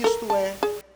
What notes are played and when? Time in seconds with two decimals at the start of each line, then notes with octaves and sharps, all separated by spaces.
0.04 A4 A#4
0.30 A5
0.63 G#4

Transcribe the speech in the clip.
isto é